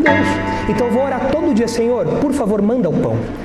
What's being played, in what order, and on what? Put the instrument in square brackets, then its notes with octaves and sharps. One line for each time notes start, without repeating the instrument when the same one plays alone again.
[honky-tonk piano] G2 E4 A5 G#6 A#6 C7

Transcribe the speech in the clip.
Deus. Então eu vou orar todo dia, Senhor, por favor, manda o pão.